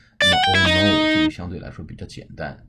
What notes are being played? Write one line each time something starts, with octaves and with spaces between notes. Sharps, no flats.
D5
F#5
G5
E4
D#4